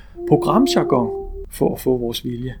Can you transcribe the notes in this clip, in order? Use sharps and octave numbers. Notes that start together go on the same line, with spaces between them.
F4
G4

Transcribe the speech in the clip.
programjargon for at få vores vilje.